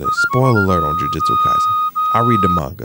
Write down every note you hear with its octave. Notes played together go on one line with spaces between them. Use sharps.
D#6
F6
C#6
C#6
F6
D#6
D#6
D#6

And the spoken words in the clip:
this: spoiler alert on Jujutsu Kaisen. I read the manga